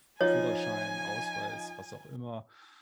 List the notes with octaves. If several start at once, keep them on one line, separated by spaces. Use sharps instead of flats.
F3 D#4 F4 C#5 G#5